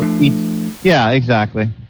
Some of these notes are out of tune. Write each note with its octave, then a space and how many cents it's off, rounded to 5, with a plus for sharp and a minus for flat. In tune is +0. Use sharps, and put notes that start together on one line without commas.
F3 -35 A3 -5 D4 +25